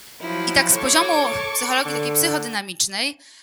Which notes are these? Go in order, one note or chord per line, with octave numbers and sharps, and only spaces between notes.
F3 F#3 E4
A4 C#5 C#6 D6
D3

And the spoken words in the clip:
I tak z poziomu psychologii takiej psychodynamicznej,